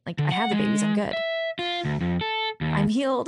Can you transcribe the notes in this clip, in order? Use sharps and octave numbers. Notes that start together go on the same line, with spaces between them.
D3
F#5
G#3
E5
F4
D2
F2
A4
D#2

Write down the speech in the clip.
Like I had the babies. I'm good. I'm healed.